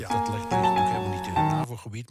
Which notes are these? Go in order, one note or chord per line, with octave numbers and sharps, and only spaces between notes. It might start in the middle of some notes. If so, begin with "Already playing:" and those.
A#3 G#5
F#3 G#5
A5
G#5
F#3
D#3 A5